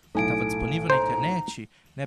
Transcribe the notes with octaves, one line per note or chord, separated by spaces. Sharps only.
B1 A2 A4 G#5 D7
C5 A#5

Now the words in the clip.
que estava disponível na internet, né?